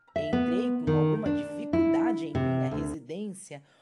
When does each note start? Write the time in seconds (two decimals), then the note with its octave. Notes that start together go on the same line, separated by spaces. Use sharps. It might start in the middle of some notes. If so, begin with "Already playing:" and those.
0.16 E5
0.33 B3
0.87 D#3
1.26 D4
1.73 E4
2.35 C3
2.71 D2